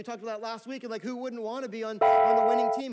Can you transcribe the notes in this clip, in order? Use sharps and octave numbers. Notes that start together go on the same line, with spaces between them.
A4 E5 F5 G5 B5